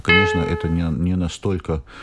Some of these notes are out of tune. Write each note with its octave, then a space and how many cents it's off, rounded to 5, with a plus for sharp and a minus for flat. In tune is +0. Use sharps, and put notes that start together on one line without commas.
A4 -45